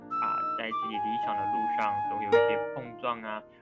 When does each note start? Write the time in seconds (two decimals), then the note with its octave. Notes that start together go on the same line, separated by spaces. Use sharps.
0.11 E6
0.71 D6
0.93 G#5
2.32 A#4 D5